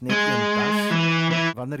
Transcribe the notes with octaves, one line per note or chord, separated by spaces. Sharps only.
G#3
E3
E3